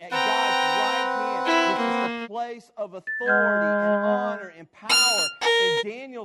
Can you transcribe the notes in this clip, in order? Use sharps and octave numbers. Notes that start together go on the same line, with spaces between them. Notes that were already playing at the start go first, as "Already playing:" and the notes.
C4 B4 F#5 G5 A#5
E4
A#3
A6
G#3 F6 G6 G#6
F6
A#4